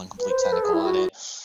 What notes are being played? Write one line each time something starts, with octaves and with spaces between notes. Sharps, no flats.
B4
C5
B4
A4
G#4
E4
F#4